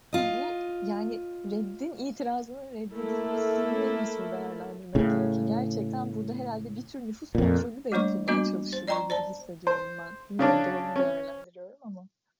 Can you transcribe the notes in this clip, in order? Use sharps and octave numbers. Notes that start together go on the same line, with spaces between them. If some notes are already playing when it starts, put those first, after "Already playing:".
F4 D#5
A3 A#3 E4 A4
A2 C#3
F2 A#2
G3 A3 A#3 D4 C#5 C#6
G3 A#3 B3 D4 F#4 D#5
C5
D5 D#5 G5 A#5 C6 C#6
C5 D5 A5
C5
C#3 C#4 D4
C#4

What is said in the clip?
Hı. Bu yani reddin itirazının reddedilmesini nasıl değerlendirmek gerekir? Gerçekten burada herhalde bir tür nüfus kontrolü de yapılmaya çalışılıyor gibi hissediyorum ben. Bilmiyorum doğru mu değerlendiriyorum ama.